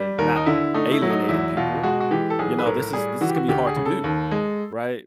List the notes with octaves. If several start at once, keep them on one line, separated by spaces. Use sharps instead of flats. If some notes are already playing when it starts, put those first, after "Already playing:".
Already playing: G3
D#2 A#4
D#4
D3 E4
A3 D#4
E4
F#3 E4
D#4
E2 E4
B2 F4
G#3 F#4
F#4
E3 G4
A4
B1 G#4
B4
A2 A#4
G3 G#4
E3 F#4
G4
F#4
D2 G4
G#4
C#3
A4
D#2
G#3